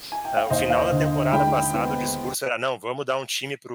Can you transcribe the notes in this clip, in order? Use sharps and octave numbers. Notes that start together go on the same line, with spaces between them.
G#5
G5
F5
D#2 C5 D#5
F5
C5 D#5
D3
G#3 G5 B5
B3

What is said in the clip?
Uh, o final da temporada passada, o discurso era: não, vamos dar um time para